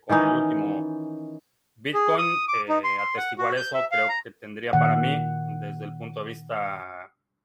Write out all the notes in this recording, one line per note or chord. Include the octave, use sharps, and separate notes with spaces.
D#3 E3 C#4 D#4
G#4
D#6
D6
D#4
C6
C6
F#5
F#4
G6
E5
F5
A#5
A#2 D#3 F#5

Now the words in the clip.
con el último Bitcoin, eh, atestiguar eso creo que tendría para mí, desde el punto de vista